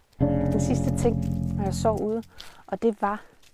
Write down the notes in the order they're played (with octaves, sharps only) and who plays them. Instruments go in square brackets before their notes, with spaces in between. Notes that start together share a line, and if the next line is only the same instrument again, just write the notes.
[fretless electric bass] F1 C#3 D4